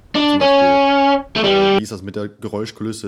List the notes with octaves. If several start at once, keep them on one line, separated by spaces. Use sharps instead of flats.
D4
C#4
A3
G3